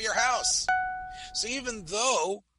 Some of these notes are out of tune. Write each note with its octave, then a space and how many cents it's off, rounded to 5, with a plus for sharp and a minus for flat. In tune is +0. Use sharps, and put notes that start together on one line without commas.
F#5 +0
F#5 +5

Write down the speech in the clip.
your house. So even though